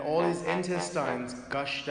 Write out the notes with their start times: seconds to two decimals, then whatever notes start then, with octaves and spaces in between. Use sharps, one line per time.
0.18 E2
0.46 F2
0.74 F2
1.03 E2